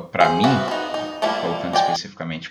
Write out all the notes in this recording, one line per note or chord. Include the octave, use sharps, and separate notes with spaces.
G#4 C5
B3 C4 F#4 E5 F5
B3 D#4
D#4
F3 G3 A3 A#3 E4
G#3 D5 G5 G#5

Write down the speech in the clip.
para mim, colocando especificamente